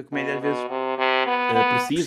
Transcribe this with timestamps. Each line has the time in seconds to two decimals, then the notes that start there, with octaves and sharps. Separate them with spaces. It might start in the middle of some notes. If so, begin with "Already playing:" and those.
0.12 B2
0.42 B2
0.70 C3
0.98 C3
1.27 B3
1.55 B3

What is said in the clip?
a comédia às vezes uh, precisa,